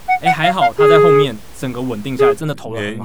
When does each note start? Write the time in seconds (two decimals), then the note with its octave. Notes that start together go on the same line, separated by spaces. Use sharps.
0.08 F#5
0.26 F#5
0.43 F5
0.61 F5
0.78 G#4
2.19 G#4